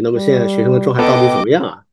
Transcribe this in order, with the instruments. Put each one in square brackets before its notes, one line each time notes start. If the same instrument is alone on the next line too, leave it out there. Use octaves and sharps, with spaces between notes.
[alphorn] G3
[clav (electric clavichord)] B3 A4 B4 [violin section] D#5 G5 D6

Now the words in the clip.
那么现在学生的状态到底怎么样啊？